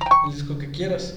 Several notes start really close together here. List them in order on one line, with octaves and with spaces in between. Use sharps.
A#5 G5 C#6